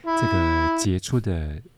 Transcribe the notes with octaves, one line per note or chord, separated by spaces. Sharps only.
E4